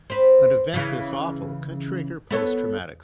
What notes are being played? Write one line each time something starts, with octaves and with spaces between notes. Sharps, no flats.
C4 B4
C#3 E3
B3 A4 C#5